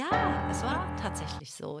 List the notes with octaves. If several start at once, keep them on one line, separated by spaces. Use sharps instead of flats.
E1 G2 D5 F#5 G5 A#6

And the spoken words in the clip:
Ja, es war tatsächlich so.